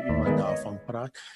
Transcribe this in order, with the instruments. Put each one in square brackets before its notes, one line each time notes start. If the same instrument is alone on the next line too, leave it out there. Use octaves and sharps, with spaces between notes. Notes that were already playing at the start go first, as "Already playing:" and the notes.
Already playing: [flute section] D5 E5
[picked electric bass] D#2
D#3 G#3 B3
[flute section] C#5 D#5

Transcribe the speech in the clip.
iemand daarvan praat